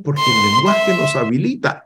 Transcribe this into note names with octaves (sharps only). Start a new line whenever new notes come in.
C6
E5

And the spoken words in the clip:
porque el lenguaje nos habilita,